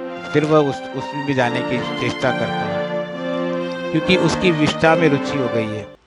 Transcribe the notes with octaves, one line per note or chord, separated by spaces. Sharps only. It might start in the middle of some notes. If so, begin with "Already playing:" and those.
Already playing: F3 C4
F5
G3 C4 G5
A#5
D3 F3 A#3 D4 A#5
C6
D3 F3 A#3 D4 G5
D5
F3 C4 D5
C5
D#3 A#3 D4 C5
D#5
D3 G3 C4 C5
D5